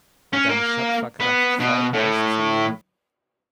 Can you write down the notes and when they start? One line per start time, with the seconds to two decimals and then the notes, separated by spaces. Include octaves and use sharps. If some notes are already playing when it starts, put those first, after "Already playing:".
0.33 C#4
0.49 A#3
1.20 B3
1.59 B2
1.93 A2